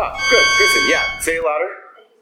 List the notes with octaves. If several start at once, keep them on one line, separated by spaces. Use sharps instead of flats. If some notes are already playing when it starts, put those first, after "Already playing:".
C#6 G6